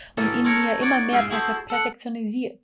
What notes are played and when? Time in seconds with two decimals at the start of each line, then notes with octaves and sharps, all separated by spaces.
0.17 A2 E3 A#3 C#4 D#4 A4
0.45 C4 A4 A#4 C#5
0.81 D#4 F#4 C#5 D5
1.12 G#2 F4 G#4 E5 F5 G5
1.30 E4 F#4 G#4 A4 B4 C5
1.70 A4 F#5